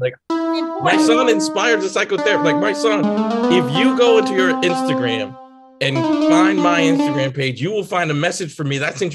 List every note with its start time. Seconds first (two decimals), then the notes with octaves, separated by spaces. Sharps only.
0.30 E4
0.92 D#4
2.18 D4
3.03 G#3
3.17 A3
3.30 A#3
3.43 B3
3.75 C4
4.06 C4
4.38 C4
4.69 C4
5.95 E4
6.04 D#4
6.13 D4
6.21 D#4
6.58 D4
6.78 C#4
6.99 D4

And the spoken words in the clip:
Like Mysonne inspires a psychotherapy. Like Mysonne, if you go into your Instagram and find my Instagram page, you will find a message from me that I sent